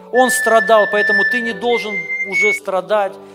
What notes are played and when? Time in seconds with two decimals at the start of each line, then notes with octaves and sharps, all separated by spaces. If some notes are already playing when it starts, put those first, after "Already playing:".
0.15 A6
0.76 A6
1.71 C7
2.32 C#7